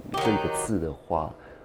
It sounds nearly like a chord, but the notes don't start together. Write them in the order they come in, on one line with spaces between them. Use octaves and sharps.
G4 D#3 F#3 D#4